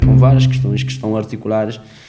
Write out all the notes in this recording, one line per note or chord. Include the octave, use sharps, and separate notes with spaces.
C3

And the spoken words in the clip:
com várias questões que estão articuladas